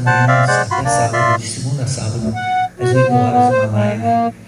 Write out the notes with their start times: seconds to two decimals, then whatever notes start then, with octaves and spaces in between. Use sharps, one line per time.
0.06 C5 F#5 A5
0.28 C4 D5 E5 F5
0.48 G#3 C5 D5 F#5
0.71 F4 F#4 B5 C6
0.85 A#3 D4 D5
1.13 F4 D5 E5 C6
2.15 D2
2.35 F#5
2.79 F#4
2.94 C5
3.08 B3
3.30 B3
3.49 C5
3.72 G#3
4.00 A#3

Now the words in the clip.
manhãs, até sábado, de segunda a sábado, às 8 horas, uma live